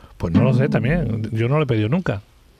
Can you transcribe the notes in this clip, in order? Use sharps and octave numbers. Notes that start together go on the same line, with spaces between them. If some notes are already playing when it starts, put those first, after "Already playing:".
D3 G#3 A3 C4